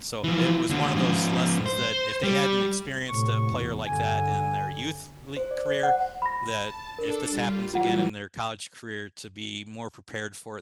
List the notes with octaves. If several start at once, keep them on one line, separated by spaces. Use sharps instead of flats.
E3 F3
D#2 D3
G#2 F3
C5
G3
A2 C3 C#6
E2
G2 D3 G#5
C5
D5
C5
F#5
B5 A#6
A5
D4 A4 A#4
G3 F4
E3 F#3 G3 F4 F#5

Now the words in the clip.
So it was one of those lessons that if they hadn't experienced a player like that in their youth career that if this happens again in their college career to be more prepared for it